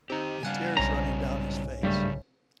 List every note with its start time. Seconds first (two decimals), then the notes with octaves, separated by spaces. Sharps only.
0.10 C4 D#4 G4 A#5
0.43 C#3 G3 D4 F5 F#5 G#5
0.77 B1 G#2 C#4 A#5
1.83 G2 C#3 F#3 G3 A3